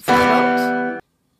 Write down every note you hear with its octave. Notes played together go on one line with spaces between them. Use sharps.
E3 G3 B3